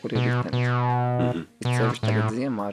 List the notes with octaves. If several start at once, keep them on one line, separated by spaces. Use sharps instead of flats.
B2
B2
B2
A2